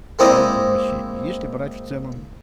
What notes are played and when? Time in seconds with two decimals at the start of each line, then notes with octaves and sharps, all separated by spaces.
0.19 G#3 A#3 C4 E4 D5 D#5